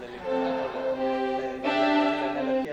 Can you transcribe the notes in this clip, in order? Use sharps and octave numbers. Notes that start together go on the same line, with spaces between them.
C4 A4 C5
C4 G4
D4 G4 E5
C4